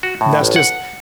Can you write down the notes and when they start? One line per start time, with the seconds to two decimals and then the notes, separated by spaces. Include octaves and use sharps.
0.03 F#4
0.21 A2
0.41 A1
0.56 F#5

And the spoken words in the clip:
That's just